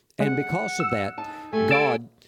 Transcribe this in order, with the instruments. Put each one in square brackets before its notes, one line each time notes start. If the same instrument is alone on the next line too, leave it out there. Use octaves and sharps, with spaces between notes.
[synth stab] G#3 [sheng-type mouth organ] F#5
[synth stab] E6
[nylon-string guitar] D#4 A5
[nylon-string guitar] A3 G4 [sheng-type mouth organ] A4 G#5
[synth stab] E6 A6 D7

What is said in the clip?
And because of that, God